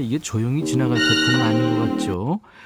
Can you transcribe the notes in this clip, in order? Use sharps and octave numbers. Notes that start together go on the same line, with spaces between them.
D#2
F6 F#6 A#6
C4
D#1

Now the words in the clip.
이게 조용히 지나갈 태풍은 아닌 것 같죠.